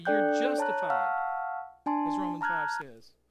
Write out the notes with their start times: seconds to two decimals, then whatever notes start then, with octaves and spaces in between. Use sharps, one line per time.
0.05 D4 A4 D5 G5 F#6 G6
0.58 C#5 A5 A#5 F#6
0.90 F5 F#5 A5 C#6 E6 F6
1.86 D4 G#5 A5 C6
2.41 A5 A#5 F6 F#6 G#6